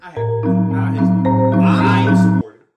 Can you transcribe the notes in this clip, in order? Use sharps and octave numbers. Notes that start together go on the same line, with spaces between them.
A2 A#4
F#3 C4 D#4
A2
F#3 C4 D#4
A2 C5
F#3 C4 D#4
A2
F#3 C4 D#4